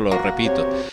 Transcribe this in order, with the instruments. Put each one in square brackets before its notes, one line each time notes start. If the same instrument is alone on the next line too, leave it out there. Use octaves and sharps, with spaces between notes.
[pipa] A#3 [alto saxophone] F#4
[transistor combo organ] C4 G4 [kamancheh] C#5